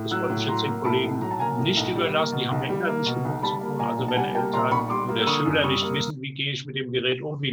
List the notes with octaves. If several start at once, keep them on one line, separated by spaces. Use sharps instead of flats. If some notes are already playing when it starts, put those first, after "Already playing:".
Already playing: A2
F#3 E6 F#6
A2
F#3 A#5 C6
A#3
A2 A5 B5
B1
F#3 A#5
A5
A#3 G#5 A#5
A2
B1
G3
A#3
B2
B1
G3
A#3
B2
B1
G3 A5 B5
A#3
A#2 G#5 A#5
B1
A5
G3 F#5 G#5
A#3 G5 A5
A#2 A#5 C6
B1 B5 C#6
G3 C6 D6
A#3
E6
D3 C#6 D#6
F#2
G3 C#6 D#6
A#3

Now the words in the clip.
Das wollte ich jetzt den Kollegen nicht überlassen. Die haben ja inhaltlich genug zu tun. Also wenn Eltern oder Schüler nicht wissen, wie gehe ich mit dem Gerät um, wie